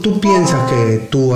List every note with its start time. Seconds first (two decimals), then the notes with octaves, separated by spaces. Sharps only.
0.24 E4
0.34 G#4
0.43 C4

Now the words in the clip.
tú piensas que tú